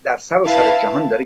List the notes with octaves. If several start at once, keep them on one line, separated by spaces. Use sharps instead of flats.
E4 B4 F5 A5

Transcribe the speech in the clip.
در سر و سر جهان داره